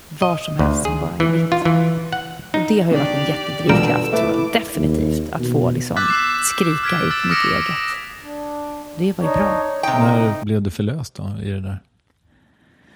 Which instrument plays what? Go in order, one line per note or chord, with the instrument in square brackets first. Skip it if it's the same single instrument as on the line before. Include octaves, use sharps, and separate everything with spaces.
[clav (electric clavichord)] D#5
D2
G#4
E3
F4
E3
F#5
D#4
[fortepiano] D#3 D4 [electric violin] G4 D5
[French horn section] B2 D3 [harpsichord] G3 A#4 G5 [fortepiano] F4 [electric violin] E6
[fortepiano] A3 A4 B4 [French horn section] E4 [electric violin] D6
[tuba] D#2
B2
[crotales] D6 E6 F#6 G6 A6 B6
E6 C7 E7
F6 G#6 B6 D7
E6 A6 B6 E7
D6 D#6 F6 A#6 C#7 D7
[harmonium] D4
[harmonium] D4 D#4 [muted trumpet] C#5
[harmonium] A2 [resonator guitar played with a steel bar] C3 G5 [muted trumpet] D#4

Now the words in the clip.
Var som helst som bara är mitt. Och det har ju varit en jättedrivkraft, tror jag. Definitivt. Att få liksom skrika ut mitt eget. Och det var ju bra. När blev du förlöst då i det där?